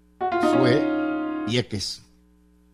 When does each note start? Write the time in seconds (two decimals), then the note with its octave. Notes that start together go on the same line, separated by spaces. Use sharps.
0.21 F#4
0.32 F4
0.43 D#4
0.53 C#4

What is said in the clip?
fue Vieques